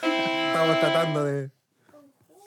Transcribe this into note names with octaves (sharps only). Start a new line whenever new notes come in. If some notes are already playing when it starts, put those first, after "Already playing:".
C4 E4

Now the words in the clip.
estamos tratando de...